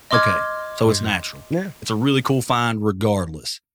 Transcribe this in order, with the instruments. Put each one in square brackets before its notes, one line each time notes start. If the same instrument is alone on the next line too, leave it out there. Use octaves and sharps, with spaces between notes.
[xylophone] D#5 C6 D6 F6 G#6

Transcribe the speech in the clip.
Okay, so it's Mhm. natural. Yeah. it's a really cool find, regardless,